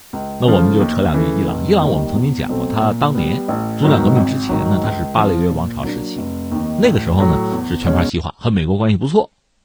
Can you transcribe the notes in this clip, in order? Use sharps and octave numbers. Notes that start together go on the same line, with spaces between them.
C#2
C#3 F3 A3
D#2
C#3 E3 A3
F1
D#2 D#3 G3
E2
B2 F#3 A3 C4
A#2
G3 B3
A1
G#2 D#3 F#3 B3
G#1
G#2 D#3 F#3
C#2
C3 F3
A#2
F#3 A#3 D4
F1
D#2 D#3
A1
A2 F#3
E2
B2 G#3 C#4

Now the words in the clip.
那我们就扯两句伊朗。伊朗我们曾经讲过，他当年宗教革命之前呢，他是巴列维王朝时期。那个时候呢，是全盘西化，和美国关系不错，